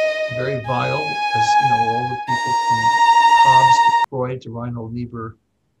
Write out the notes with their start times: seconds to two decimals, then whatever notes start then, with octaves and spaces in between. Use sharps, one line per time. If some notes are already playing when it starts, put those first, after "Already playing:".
Already playing: D#5
0.67 G#5
2.29 A#5